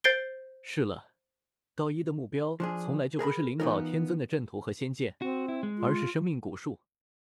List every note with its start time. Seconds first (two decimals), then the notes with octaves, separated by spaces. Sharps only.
0.04 C5 G6 A6 C7 D7 G7
2.60 F3 D4 G#4
3.19 G#4 A#4 A5 B5
3.60 E3 B3 D#4 F4 A#4
5.22 C4 F#4
5.48 E4
5.63 G#3
5.78 F4